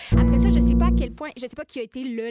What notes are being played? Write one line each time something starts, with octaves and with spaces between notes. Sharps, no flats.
A#1 A#2 C#3 E3